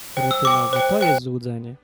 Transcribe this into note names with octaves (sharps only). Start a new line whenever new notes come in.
C5 G5
E6
C5 G5 D6
C5 G5
C5 G5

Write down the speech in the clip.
rutynowy. To jest złudzenie.